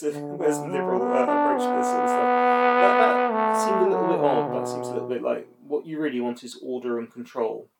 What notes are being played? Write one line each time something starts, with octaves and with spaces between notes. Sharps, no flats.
D3
D3
F#3
B3
D4
B3
A3
F#3
D3
B2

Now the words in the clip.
the where's the liberal uh, approach to this sort of stuff? That that seemed a little bit odd. That seems a little bit like what you really want is order and control